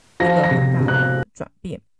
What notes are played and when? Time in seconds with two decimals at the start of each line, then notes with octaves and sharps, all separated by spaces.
0.20 F3 A#6
0.44 A#6
0.51 C3
0.80 C3
0.88 F#6